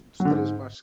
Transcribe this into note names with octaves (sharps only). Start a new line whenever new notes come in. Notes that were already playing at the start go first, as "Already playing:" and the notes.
F#3
D3
G#2